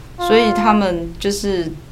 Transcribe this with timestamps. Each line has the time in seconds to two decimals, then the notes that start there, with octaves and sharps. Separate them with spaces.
0.20 F4